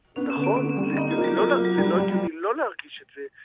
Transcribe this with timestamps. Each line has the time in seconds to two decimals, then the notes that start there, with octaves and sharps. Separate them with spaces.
0.16 B3 C#4
0.30 C4
0.37 D3
0.44 A#3
0.56 D3 A#3
0.70 C4
0.77 G3
0.84 B3
0.97 B3 D#4
1.11 F4
1.17 A#3
1.24 F#3 F#4
1.37 A#3 F4
1.50 F4
1.58 A#3
1.64 F#3 F#4
1.78 G3
1.98 G3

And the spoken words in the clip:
נכון, אוקיי. זה, הגיוני לא, זה לא הגיוני לא להרגיש את זה.